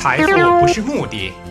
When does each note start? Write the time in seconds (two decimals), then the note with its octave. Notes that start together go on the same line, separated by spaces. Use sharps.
0.19 D#4
0.28 G4
0.36 F4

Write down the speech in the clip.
财富不是目的，